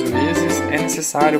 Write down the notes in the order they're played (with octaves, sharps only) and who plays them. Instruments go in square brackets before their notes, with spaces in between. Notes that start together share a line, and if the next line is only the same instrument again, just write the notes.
[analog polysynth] F#2 A6 [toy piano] C#4 E4 [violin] D4